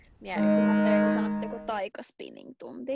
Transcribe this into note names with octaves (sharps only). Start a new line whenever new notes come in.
D#3 G#3